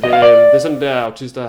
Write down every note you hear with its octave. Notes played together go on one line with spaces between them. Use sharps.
D#5
F5
D5